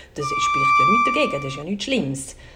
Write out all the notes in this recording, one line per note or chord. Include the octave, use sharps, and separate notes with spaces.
D6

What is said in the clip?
Das spricht ja nichts dagegen, das ist ja nichts Schlimmes